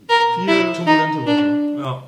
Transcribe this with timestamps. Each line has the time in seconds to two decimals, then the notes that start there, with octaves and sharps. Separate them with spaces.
0.09 A#4
0.48 E4
0.87 D#4
1.27 D4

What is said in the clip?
viel. Turbulente Woche. Ja.